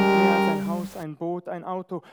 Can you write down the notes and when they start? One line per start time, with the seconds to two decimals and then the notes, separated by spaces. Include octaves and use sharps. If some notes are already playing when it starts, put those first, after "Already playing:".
Already playing: G3 G#3 C#4 G4 A#4